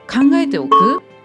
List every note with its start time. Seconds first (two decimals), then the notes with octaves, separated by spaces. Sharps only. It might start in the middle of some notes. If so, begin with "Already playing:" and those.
0.21 C#4
0.71 A4 C#6 D6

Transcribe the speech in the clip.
考えておく